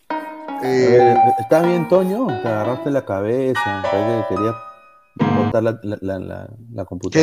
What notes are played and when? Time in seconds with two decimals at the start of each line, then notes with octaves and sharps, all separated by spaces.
0.10 D#4
0.48 C#4
0.64 F#5
0.99 G5
1.16 G5
1.51 G4
1.64 A#3
1.95 G#4
2.29 F#4
2.46 E3
2.64 E4
3.55 G#5 A#5 D6 F#6 A#6
3.84 C#5 D5 E5 G5 B5
4.36 D#6
5.19 G#2 G#3 A#3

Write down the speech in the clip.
Ver, Eh, ¿Está bien, Toño? Te agarraste la cabeza. Me parece que quería botar la, la, la, la, la computadora.